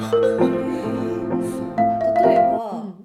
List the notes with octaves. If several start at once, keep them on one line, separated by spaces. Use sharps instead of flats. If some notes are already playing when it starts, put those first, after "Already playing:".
Already playing: A2
A#4
C5
F3 C4
C5
A2
F3 C4
A2 F5
E5
F5
F3 C4 G4 A#4 E5
F5